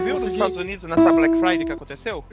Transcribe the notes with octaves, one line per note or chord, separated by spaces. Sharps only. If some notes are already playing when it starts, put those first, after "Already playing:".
Already playing: F#4
E4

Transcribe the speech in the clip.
viu nos Estados Unidos nessa Black Friday que aconteceu?